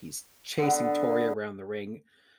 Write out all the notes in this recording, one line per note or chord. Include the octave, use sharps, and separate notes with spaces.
D3 B3